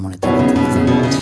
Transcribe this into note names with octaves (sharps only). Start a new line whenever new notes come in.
G#2 B2 F#3 B3 E4 C#5
C#3
B2
C#3
B2 F#3 E4 G#4 C#5
C#3